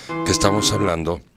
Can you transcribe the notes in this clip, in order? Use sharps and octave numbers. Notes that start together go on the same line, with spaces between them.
E3 C6
D#3
C6
D3
C#3
C3